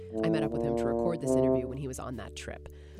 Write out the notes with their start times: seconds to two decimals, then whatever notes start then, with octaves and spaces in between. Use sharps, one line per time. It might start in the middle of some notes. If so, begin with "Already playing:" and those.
0.13 A2
0.50 A#2
1.23 C3